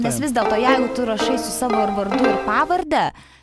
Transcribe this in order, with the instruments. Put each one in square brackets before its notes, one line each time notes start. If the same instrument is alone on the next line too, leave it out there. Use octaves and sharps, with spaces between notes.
[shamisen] A3 G4
C4 E4 C5
A3 A#3 D#4
G#4 G5
C4 C#4
G4 C5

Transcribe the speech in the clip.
Nes taip. vis dėlto, jeigu tu rašai su savo ir vardu ir pavardę,